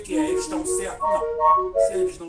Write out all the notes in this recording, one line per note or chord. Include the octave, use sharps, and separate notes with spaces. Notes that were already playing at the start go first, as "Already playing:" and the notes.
D#4
F#4 A#4
D#4
F#4 A#4
A#4
D#5 A#5 C#6
A#4
D#5 A#5 C#6
F#4
A#4 C#5 E5
F#4